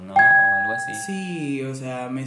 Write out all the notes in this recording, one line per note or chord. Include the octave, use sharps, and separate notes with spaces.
G5 G#6